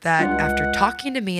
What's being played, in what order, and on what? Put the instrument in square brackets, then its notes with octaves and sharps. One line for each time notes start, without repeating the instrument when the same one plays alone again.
[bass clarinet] C#2 [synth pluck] G3 D4 F4 [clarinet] F#5